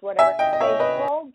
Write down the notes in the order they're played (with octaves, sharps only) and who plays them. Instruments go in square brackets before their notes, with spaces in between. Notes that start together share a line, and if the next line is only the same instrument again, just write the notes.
[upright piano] E5 G#5
D#5 G5
D#5
C#5 E5
B4 D#5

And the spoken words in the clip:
whatever, they hold